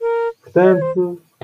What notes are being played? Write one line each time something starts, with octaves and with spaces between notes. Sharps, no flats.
A#4
D#5
C#5
C5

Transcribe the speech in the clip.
Portanto,